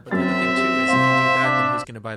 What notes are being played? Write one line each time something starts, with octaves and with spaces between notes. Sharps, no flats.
F#2 C4 E5 A6
G4
C3 C5 F5
D4